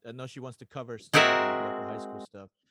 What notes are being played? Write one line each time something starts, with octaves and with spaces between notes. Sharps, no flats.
G#3 C4 F#4 A#4 E5